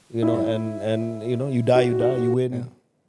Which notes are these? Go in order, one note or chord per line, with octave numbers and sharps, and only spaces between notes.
E4
F#4
F#4